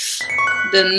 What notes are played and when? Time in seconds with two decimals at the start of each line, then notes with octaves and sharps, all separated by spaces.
0.21 B6
0.30 C#7
0.38 C#6
0.47 F#6